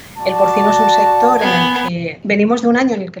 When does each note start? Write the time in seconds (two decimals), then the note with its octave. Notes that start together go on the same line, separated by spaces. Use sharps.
0.18 F#4 D5 A5
1.39 B3 G#5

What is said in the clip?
el porcino es un sector en el que venimos de un año en el que